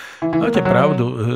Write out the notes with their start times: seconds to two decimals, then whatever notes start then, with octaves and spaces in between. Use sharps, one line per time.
0.22 E3
0.33 E3
0.44 A#3
0.55 F#3
0.65 F#3